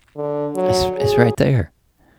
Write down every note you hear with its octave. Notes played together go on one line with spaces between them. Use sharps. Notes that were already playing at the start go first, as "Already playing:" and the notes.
D3
F#3
G#4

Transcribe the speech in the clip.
it's, it's right there.